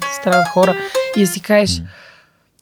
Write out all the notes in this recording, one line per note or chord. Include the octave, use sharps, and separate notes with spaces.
C#4
F5
G#5
G4
C5
F4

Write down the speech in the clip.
страдат хора и да си кажеш mm.